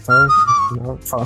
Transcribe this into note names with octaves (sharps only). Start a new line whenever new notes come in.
F6
D#6
D6
C#6